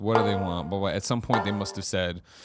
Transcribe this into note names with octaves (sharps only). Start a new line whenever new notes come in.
A#3
G3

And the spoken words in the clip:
What do they want? But at some point, they must have said,